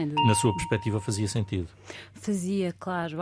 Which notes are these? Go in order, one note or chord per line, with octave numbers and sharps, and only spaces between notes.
A#5 F7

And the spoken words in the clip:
Na sua perspectiva, fazia sentido? Fazia, claro.